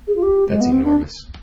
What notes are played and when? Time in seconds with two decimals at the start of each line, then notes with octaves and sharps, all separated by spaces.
0.07 G#4
0.16 F4
0.23 G4
0.48 G#3
0.61 B3
0.72 C4
0.84 D4